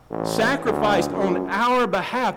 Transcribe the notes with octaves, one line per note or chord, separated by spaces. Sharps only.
A1
D2
F#2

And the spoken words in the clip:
sacrificed on our behalf.